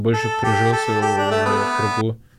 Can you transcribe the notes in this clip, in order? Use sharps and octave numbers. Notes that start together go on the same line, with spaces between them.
A4
G4
A4
G4
D4
A3
B3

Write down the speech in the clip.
больше прижился в кругу